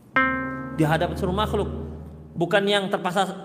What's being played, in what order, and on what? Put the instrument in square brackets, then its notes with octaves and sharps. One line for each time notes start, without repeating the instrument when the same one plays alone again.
[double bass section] D#2 C#3 [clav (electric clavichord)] C4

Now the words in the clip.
di hadapan seluruh makhluk bukan yang terpaksa